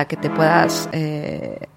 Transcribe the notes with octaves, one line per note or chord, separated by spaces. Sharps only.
E3 G#3 D4 E4 F4